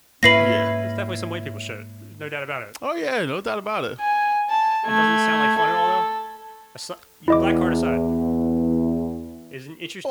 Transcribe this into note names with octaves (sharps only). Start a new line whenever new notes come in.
G#2 A#3 C#4 E4 B4 A#6 C7 F#7
G#5
A5
A3 G#6
A4
E2 E4 D#5 D6